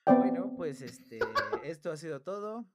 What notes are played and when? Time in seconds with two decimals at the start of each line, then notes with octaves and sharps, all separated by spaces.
0.07 B3 C4 C5 D5 E5 G5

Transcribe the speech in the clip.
Bueno, pues este, esto ha sido todo.